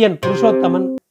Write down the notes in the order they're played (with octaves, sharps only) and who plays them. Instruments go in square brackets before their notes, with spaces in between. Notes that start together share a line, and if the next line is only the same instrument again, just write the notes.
[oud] C3